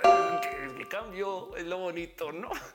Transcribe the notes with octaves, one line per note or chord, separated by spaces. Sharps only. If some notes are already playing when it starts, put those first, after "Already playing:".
G4 F5